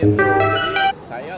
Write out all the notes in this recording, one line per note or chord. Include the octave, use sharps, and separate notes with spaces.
G#2
G4
E5
F#6
G5